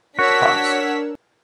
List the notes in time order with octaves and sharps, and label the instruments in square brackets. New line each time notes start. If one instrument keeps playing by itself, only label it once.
[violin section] D4 B6 [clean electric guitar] F#4 [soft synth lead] A#4 [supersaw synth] C#5 F#5 E6